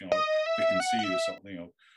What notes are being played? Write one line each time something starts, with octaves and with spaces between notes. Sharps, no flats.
D#5
E5
F#5
F#5
E5